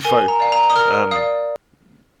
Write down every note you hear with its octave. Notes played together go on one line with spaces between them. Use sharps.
A#4 G#5
A#5
D5 F5
A#5
D#6
A#4 F6
D5 F5 D#6